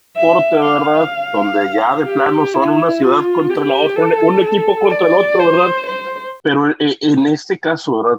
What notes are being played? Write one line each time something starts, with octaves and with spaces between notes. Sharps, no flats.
E5
F5
G4
E4
F4
G4
A4
A4
D5
C5
C5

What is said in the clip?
deporte, ¿verdad? Donde ya de plano son una ciudad contra la otra, un equipo contra el otro, ¿verdad? Pero eh, en este caso, ¿verdad?